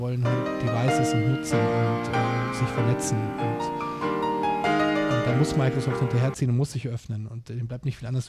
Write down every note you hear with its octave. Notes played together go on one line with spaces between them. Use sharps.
D#3 G3 C4 D#4 D5
D#5
D#5
D#3 A#3 D#4 F5
A#2 F3 A#3 D4
A#2 G#3 C4 G5
C3 D#3 G3 D4
D3 F3 A#3 D4 G#5
A#5
D6
D#3 G3 A#3 D4 C6
A#5
G#5
D#3 G#3 D#4 F5
D#5
D5
D5
C3 D#3 A#3
A#2 G3 A#3